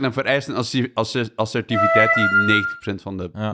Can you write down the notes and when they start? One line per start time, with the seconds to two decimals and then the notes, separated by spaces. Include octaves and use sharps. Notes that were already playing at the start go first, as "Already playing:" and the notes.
1.72 E5
2.15 F6